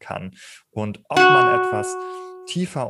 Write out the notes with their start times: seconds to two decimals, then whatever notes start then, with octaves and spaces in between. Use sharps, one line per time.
1.16 F#4